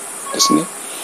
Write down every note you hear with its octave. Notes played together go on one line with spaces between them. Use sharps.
C#6
C#5
C#6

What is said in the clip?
ですね。